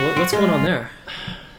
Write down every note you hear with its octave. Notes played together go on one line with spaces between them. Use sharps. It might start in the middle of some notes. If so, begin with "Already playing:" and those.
Already playing: F#4
C4
G#3 F4